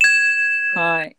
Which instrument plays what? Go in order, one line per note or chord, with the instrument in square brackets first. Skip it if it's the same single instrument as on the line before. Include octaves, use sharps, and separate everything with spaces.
[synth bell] G#6 E7